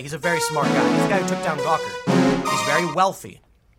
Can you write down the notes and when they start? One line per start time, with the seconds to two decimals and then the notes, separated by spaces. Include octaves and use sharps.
0.23 A#4
0.62 D3 E3 A3 B3 C#4
1.13 F#3
1.58 B4
2.07 C#3 F3 F#3 G#3 C4
2.45 D#5 A#5 C6 D6 D#6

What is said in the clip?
He's a very smart guy. He's the guy who took down Gawker. He's very wealthy.